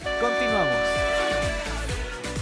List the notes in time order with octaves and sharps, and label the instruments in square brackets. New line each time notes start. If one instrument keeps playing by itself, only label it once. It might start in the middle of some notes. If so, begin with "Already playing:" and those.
[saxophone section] F#2 F#4 D5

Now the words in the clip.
Continuamos.